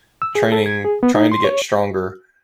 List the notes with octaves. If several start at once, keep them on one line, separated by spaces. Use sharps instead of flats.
E6
G#4
A4
G#6
G#4
B3
D#4
C6
C#5